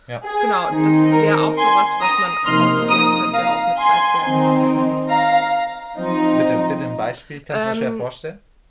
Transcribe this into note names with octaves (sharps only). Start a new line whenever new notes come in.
G#4
D#3 C4 D#4
A#4
G#5 C6
A#5 D#6
C3 F3 A#3 D#4 C6 F6
A#5 D#6
F5 A#5
G#5 C6
D#3 C4 D#4
F5 A#5
F3 C4 D#4